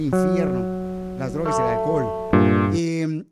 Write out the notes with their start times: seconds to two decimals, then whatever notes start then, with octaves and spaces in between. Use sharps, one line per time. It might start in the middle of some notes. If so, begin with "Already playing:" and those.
0.13 F#3
1.45 A3
2.33 G2 A#2